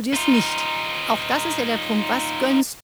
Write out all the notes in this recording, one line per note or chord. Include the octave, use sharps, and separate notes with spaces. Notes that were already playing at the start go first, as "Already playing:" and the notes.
D#4 F4